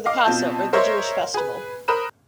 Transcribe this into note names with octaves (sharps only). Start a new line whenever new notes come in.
D#5 F5 D6
B2 C4 F4 A5 G6
A#4 C5 C#5 D#5 E5 C6
G#4 B4
A#4 C5 B5 D#6 F#6 E7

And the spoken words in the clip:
the Passover, the Jewish festival.